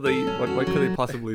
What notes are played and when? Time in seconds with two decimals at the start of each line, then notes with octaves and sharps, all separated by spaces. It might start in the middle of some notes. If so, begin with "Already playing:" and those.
0.06 A4
0.27 C#4
0.47 F#4
0.67 F#3